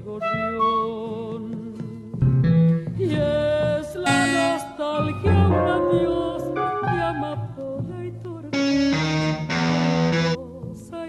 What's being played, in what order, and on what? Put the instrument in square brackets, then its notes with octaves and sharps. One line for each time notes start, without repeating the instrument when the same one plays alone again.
[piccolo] E5
C#6
[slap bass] C3
E3
[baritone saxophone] C#4
[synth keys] D#6
F#2 F3 A4 G#5
D#4 F4 C5 C#5
G#4 F#5 D6
G5 G#5
[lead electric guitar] C#4
D#3
E2
E3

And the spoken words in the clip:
gorrión. Y es la nostalgia un adiós de amapola y torcas, mariposa